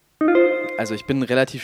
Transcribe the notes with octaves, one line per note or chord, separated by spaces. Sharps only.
D#4
F4
C5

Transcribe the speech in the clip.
also ich bin relativ